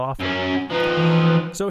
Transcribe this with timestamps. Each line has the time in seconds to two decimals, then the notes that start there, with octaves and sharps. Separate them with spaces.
0.20 F#2 C#4
0.70 F3 D#4 B4
0.97 E3